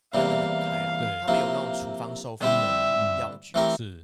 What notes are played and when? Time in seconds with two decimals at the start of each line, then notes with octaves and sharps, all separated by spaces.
0.14 E2 C3 E3 G3 A#3 F5
1.28 C3 F3 A#3 E4
2.41 D3 G3 C4 E4 G4 E5
3.54 E3 A3 C4 G4 A#4